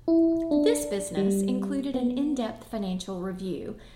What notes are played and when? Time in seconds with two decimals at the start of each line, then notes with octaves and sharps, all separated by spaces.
0.08 E4
0.51 D4
1.17 G3
1.94 B3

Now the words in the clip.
This business included an in depth financial review